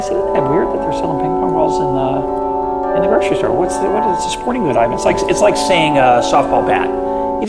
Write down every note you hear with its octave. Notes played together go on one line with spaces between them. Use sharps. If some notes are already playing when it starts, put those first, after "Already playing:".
Already playing: G3 B3 C#5
A2
E3 E5
C#3
A3
B2
A3 F#5
G5
D3
F#3
C#4
G3 A5
G5
D3
E5
F#3 D5
C#4
G3 D5
B2
F#3
C#3
A3 D5
C#5
B4
D3 C#5
A3
B2
A3 B4
A4
E3 G4
A4
G3 G4
C#3
A3
D3
E3 F#4
C#3
A3
B2
F#3 G4
C#4
A3
B2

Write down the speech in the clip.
said, isn't that weird that they're selling ping pong balls in the in the grocery store? What's the, what is it's a sporting good item? It's like it's like saying a softball bat. You